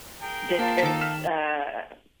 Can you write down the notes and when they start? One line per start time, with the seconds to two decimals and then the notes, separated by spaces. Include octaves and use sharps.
0.22 G#4 A#4 G5
0.59 A#3 F4 F5 A5
0.83 D#3 D#4 A4 D6
1.01 F6 B6 E7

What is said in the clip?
dit is uh